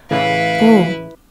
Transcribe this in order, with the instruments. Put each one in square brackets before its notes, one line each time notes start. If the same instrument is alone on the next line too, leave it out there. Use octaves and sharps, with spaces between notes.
[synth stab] A2 C#3 E3 [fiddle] E4 B4 [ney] F5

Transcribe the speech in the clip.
oh,